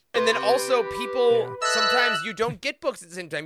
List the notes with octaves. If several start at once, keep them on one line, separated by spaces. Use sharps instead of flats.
G4 B4 C6
A4 D#5 E5 E6 F#6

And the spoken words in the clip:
And then also, people Yeah. sometimes you don't get books at the same time.